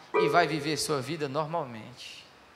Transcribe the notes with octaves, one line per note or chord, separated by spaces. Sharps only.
F4 G#4 A4 C#5